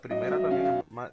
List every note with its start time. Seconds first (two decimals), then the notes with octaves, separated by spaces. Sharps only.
0.11 F#3 D#5
0.31 F#3 E5
0.51 C#4 F5